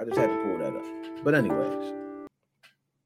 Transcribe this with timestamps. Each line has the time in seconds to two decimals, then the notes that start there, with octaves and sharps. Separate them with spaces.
0.11 G4
0.17 E4 A4
1.38 E4
1.49 D4 G4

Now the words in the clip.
I just had to pull that up. But anyways.